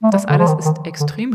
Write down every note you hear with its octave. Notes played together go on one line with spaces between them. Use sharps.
A3
G3
D3
F3
D#3
D#3
D3